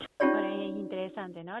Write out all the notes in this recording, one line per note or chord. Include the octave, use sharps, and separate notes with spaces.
C#4 D#4 F4 G4 C#5 D5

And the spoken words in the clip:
Bueno, es interesante, ¿no?